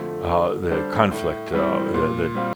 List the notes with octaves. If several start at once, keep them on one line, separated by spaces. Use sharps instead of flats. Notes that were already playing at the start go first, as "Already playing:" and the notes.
Already playing: F2 D3 F3 A3
D3
G3 D4 A4 C5
A2
E3 G3 C4
A#2
G3 C4 F4